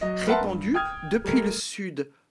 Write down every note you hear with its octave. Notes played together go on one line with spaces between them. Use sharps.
F#3 D#5
A#4 B4 E5 F#5 A5 C6
G2
G5 D#6 F6 G#6
G3 A3 A#4